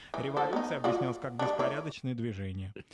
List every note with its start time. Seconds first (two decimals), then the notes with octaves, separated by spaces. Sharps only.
0.14 E3
0.37 A4 C5
0.53 B3 D#4
0.84 F4 F#4 D5
1.39 G3 D4
1.59 E4 C#5 D5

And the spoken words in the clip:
Революция объяснялась как беспорядочное движение.